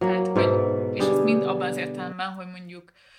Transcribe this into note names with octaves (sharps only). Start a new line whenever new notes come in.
F#3 A#3
G#2 B2 A4 E5
D3 G3 G4 G#4